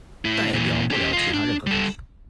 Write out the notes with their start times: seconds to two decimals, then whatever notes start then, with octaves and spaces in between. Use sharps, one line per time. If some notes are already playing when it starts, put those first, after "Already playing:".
0.25 A2 E4
0.54 A#2 E3
0.91 C#4 G4
1.13 F4 D#5
1.34 D4
1.67 G3 A4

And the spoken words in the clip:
代表不了其他任何东西。